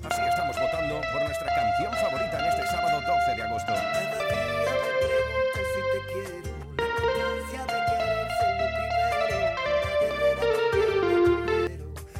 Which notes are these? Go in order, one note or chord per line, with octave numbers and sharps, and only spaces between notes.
F5
E5
E5
F5
E5
F5
F5
F5
E5
D5
E5
D5
C5
A#4
A#4
C5
F5
E5
F5
E5
F5
D5
E5
C5
D5
D5
A#4
A4
A#4
G4
A4
G4
F4
A4